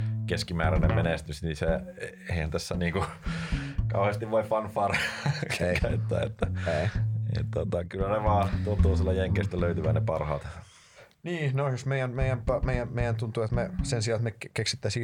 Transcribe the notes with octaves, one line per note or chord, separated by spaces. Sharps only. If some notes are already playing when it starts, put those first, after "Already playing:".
Already playing: A2
F#2
E3
F#2
A2
C#3
F#3
E3
E3
C#3
A2
B2
A2
F#2
A2
B2
F#2
F#2
E2
F#2
A2
A2
C#3
C#3
B2
A2
F#3
C#3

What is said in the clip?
keskimääräinen menestys, niin se eihän tässä niin kuin kauheasti voi fanfare käyttää. Että, Ei. Et, tota, kyllä ne vaan tuntuu sillä jenkeistä mm. löytyvän ne parhaat. Niin, no jos meidän, meidän, meidän, meidän tuntuu, että me sen sijaan, että me keksittäisiin